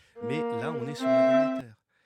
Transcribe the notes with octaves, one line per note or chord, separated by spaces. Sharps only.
A#3
C4 E5